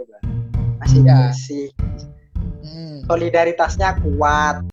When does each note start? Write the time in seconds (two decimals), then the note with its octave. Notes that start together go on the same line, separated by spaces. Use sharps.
0.23 A#2
0.54 A#2
0.85 C3
1.79 D3
2.35 E3
2.41 D3
3.03 A#2
3.66 E2
3.77 E2
3.86 F2
3.97 F2
4.13 E2
4.29 F2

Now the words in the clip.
banget. Masih Iya. bersih. Hmm. Solidaritasnya kuat